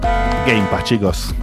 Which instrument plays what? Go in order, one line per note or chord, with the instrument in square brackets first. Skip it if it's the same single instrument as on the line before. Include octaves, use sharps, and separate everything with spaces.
[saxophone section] A3 B3 [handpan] F5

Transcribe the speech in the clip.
Game Pass, chicos.